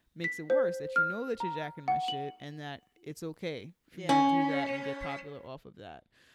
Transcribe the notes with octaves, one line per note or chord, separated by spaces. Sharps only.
B6
C5
F6
A#5
F#5
F#7
C#4